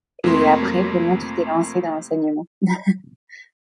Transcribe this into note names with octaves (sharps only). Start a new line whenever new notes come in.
F2 C3 A3 A#3 C6